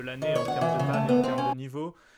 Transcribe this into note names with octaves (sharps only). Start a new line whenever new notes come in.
D#3
C#5
F#5
E3
C#3
A3
B3
C4
C#4